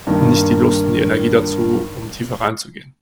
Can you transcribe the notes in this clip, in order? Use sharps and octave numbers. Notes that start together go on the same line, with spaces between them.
G2 D#3 A#3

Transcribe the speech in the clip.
nicht die Lust und die Energie dazu, um tiefer reinzugehen.